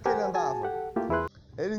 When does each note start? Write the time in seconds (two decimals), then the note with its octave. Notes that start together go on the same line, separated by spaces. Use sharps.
0.06 G4 A#4 C5 F#5 G#5
0.35 F#4 G#4 G#5 A5
0.63 G4 A4 F#5
0.96 A3 A#3 E4 F4 G4
1.09 E2 E4 G#4 B4 C6 F#6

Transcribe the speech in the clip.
que ele andava. Ele